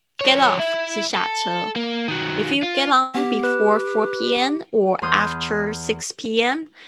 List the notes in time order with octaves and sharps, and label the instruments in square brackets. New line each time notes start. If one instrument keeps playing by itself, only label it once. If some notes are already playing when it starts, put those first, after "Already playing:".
[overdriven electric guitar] F3 C#5
E4 E5
A4
A#3
D#3 F#3
F4
[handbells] B3 [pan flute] G4
[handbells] B4
[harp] E2 B3 C6 D#6 F6 G6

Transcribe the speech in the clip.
get off 是下车。If you get on before 4 p.m. or after 6 p.m.